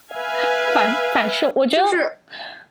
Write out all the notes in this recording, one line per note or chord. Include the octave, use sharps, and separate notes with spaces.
B4 E5 F5 G#5